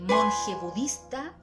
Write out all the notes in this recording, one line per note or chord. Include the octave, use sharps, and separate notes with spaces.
B4 D5 G#5 C6